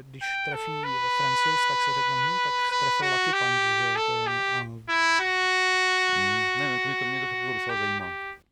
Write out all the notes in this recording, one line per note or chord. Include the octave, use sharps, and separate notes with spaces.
G5
A4
B4
B4
F#4
G4
A4
G4
E4
F#4
G4
G4